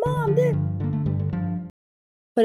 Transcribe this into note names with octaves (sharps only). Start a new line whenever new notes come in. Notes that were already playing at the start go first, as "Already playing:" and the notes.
D3
D#3
D3 F3
G2
D3 A#3
A3
G2 G3
D3
G2 F3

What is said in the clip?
Mom, this. But